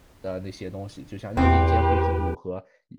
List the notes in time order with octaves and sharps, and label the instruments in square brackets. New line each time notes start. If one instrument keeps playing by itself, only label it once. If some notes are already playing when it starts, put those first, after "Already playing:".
[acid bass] E2 [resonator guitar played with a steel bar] C4 [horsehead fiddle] G4 B4